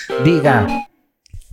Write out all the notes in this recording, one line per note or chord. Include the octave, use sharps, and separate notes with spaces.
G4 A#4 C5
A#3 C#4 D4 G#4
G#5